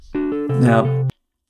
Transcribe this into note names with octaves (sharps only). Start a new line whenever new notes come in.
D4 F#4
A4
C3 A4
G4
C3 A4